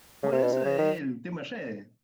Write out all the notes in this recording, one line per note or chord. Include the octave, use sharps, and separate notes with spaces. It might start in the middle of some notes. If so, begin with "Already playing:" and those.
C#3
C3
B2
C3
C#3
D#3